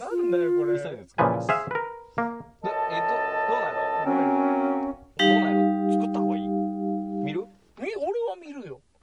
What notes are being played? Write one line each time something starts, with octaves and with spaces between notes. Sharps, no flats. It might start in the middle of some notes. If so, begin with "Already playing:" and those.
F4
A#2 C#3 E3 F3 B4 G#5
G#4 C5 E5 F5
A#4 B4
A#3
C#2 F#2 A4 D#5 A5
F#3 A#3 C4 C#4
G3 D#4 G4 F5